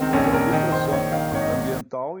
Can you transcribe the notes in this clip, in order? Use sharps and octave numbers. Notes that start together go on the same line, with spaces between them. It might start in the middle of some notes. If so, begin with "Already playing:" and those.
Already playing: C#2 D#3 C4
A#1 C#4
A#1 A#4
D#3
A#1 C5
A#1 C#5
D#3 F5
G#1 C#5
D#5
G#1